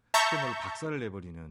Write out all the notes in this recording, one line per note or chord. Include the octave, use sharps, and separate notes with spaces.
E5 A5 A#5 C#6 G6